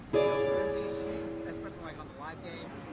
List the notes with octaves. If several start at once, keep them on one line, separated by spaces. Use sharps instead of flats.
E4 G#4 C#5 D5